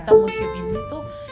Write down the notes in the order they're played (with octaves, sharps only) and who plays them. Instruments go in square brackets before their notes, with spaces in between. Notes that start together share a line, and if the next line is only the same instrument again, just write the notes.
[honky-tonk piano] A4